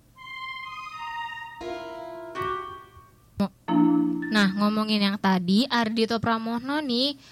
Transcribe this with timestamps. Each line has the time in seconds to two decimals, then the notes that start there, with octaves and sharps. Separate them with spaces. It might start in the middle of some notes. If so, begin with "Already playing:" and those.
0.14 C6
0.61 D#6
0.90 A#5
1.61 E4 F4 A#4
2.35 F#4 G4
3.68 F3 A#3 D4 E4
4.22 A6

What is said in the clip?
Nah, ngomongin yang tadi, Ardito Pramono nih